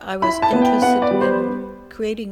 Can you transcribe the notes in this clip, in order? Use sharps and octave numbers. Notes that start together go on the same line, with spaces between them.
E4 B5
A5
B3
G5
B3 F#5
D5
G3
C5